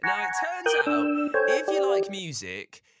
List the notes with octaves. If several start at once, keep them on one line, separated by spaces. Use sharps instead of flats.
F#5 G#5 A#5 C#6
A#4 G5 D6 D#6 F#6 G6
D4 E6
A4 C5 C#5 G5 G#5
G4 D5